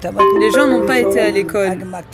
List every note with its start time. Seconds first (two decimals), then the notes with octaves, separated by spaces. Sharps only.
0.19 G4 C6
0.36 E4
0.54 C5
0.71 E4
0.89 G4
1.06 G4
1.23 E4